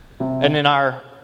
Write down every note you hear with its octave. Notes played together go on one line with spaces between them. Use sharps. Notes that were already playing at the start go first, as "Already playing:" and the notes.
C3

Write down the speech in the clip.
And in our